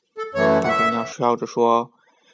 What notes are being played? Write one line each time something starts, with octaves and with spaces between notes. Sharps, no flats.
A4
F#2 E3 A3 C#5
F#5
E5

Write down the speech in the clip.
大姑娘笑着说